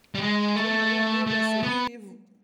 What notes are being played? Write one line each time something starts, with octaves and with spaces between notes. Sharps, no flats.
G3
G#3
A3
A3
B3